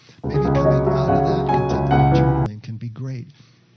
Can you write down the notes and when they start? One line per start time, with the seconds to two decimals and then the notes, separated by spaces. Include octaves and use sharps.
0.24 C#2
0.34 G#4
0.44 C#2 G#4
0.55 C#5
0.65 F#3 D#5
0.86 F#3 E5
1.08 C#3 F#5
1.29 F#3
1.49 F#3 G#5
1.70 C#2
1.91 C#2 F#5
2.12 E3